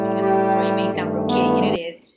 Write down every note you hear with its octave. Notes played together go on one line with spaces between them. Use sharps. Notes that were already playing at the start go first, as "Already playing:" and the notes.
Already playing: A2 G3
G4
G2 D#3 A3
B3